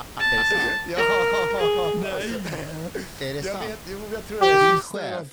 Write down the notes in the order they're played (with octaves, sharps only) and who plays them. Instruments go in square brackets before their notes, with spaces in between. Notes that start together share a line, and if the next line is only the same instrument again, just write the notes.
[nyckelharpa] A5
A#4
G#4
[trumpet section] G4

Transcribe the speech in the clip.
Är det sant? Ja! Nej! Är det jag sant? Vet, jo, jag tror det är Din syster chef?